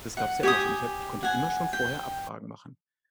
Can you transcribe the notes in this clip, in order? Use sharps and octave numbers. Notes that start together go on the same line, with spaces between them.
F#5
G4 G#5 C#6 D#6
F#5 G#5
G5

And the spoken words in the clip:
Das gab es ja immer schon. Ich, hatte, ich konnte immer schon vorher Abfragen machen.